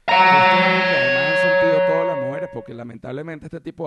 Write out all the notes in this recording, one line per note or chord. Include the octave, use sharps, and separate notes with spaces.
C#5 A#5